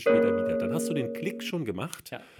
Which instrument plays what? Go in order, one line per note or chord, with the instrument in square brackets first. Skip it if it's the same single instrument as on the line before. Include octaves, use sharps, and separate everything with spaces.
[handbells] A#3 C#4 G#4 A#4 C#5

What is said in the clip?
später wieder. Dann hast du den Klick schon gemacht, ja.